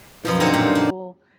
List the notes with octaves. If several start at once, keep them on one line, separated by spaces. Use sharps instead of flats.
F#2 B2 F3
D3 C4 D#4 A#4 C#5
A#2
D4